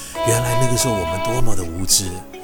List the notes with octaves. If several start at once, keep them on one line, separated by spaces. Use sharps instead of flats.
E4
E4
E4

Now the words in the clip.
原来那个时候我们多么的无知，